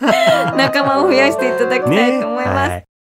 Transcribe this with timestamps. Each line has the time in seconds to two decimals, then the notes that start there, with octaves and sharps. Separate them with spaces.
0.09 C4 E5
0.30 E3 F5
0.51 C4 D#5
0.74 C4
0.94 G2 D5
1.16 A3
1.38 F#3 C5
1.59 F#3
1.82 D4 D5
2.04 D4
2.25 A#3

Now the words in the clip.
仲間を増やしていただきたいねと思います、はい。